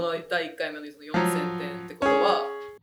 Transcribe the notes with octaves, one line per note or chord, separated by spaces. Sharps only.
F3 F#3
C#4 G#4